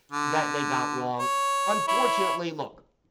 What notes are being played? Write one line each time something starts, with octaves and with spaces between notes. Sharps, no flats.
D3
C#5
E4 C#5